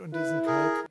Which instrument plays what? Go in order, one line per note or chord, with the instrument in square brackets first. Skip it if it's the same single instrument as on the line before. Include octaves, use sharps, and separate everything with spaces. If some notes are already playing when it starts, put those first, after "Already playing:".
[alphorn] E4 [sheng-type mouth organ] B4
[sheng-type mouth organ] G#4 A#4